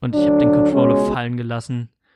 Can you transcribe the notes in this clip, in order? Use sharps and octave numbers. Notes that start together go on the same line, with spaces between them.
D2 D3 F#3 D4
C#2 B2 G#3 C#4